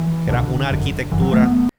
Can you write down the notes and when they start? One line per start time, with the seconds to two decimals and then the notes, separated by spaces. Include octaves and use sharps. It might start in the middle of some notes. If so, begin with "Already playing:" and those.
Already playing: E3
0.29 C2 B2 D3
0.70 G1 F#2 D3
1.11 G1 F#2 D3 E3
1.22 F#3
1.32 A3
1.42 B3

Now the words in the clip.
que era una arquitectura